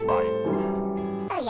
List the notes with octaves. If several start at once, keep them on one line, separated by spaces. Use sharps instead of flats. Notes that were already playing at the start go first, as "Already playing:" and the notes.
Already playing: A2 G3 A4
C5
F#2 E3 G3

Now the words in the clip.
Vai.